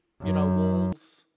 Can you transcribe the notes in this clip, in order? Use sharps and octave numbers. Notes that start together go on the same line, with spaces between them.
F#2